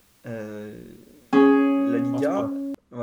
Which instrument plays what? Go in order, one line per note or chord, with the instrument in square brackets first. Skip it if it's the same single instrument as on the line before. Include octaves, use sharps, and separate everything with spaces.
[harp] C#4 [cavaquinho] G#4